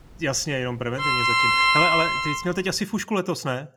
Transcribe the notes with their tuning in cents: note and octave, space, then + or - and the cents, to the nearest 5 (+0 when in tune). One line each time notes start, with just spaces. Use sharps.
C6 +0 E6 +40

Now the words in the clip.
Jasně, jenom preventivně zatím. Hele, ale ty jsi měl teď asi fušku letos, ne?